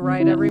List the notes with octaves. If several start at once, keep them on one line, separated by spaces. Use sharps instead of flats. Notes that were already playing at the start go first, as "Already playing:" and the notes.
Already playing: D3 C4
E4